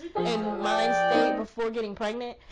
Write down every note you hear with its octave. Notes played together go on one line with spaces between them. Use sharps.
F3 G#4 A4
D5 G5
B3 C4 D#4